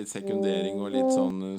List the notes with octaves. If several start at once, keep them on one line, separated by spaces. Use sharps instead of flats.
G3
C4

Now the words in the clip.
litt sekundering og litt sånn,